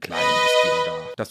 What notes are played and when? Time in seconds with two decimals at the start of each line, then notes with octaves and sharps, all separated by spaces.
0.14 B4 D#5